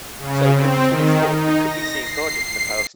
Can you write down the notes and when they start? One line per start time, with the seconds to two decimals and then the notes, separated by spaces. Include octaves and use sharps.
0.19 C#3
0.54 C4
0.85 D#3
1.31 D#4
1.62 A#6
1.98 C7
2.42 C7